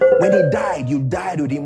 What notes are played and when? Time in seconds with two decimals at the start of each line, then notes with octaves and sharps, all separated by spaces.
0.01 C5
0.12 B4
0.22 D5
0.33 C#5